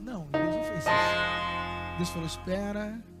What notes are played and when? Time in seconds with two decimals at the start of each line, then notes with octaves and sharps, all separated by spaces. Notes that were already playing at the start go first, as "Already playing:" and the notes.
0.34 D#4
0.86 F3 G#3 D#5 A5 C6